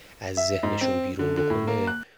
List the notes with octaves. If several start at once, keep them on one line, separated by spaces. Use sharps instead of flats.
E5
G#2
C4
D3
D3
A2
A#3
F#6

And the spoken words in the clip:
از ذهنشون بیرون بکنه